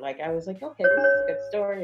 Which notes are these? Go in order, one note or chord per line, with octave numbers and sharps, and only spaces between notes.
C#5
G4
D4
C#5